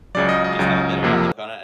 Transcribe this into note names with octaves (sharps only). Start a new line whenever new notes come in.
C#2 C#3 F#3 D5
D#5
D#5
C#2 C#3 F#3
F2 C3 F3 A#3